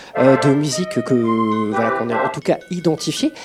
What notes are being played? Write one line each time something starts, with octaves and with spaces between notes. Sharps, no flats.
A4 C5 D5 E5 F5
D#5
C6
E3 C4 G4 B4
A#3 D4 G4 C5 E5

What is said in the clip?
euh, de musique que voilà qu'on ait en tout cas identifié.